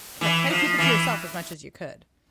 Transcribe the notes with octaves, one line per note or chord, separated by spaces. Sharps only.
E3
F3
E3